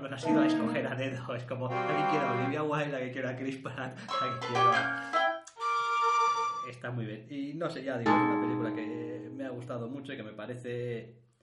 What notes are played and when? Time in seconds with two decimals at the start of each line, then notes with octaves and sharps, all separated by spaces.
0.23 A#3 D#4 B4 E5 A5
1.69 G3 A#3 C4 F#4 F5 G5
4.08 C#5 C#6 E6
4.41 A4 B4
4.55 G4 C#5 G5 D6
4.72 A#3 C#4 G#5 G6
5.13 E4 G5
5.61 A#4 D6
8.06 G#2 G#3 G#4 A4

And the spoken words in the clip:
los has ido a escoger a dedo. Es como, aquí quiero a Olivia Wilde, aquí quiero a Chris Pratt, aquí quiero a... Eh, está muy bien. Y no sé, ya digo, es una película que me ha gustado mucho y que me parece